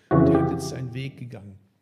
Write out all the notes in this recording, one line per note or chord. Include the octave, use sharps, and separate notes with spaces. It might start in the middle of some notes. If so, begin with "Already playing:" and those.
F2 C#3 E3 F#4
G4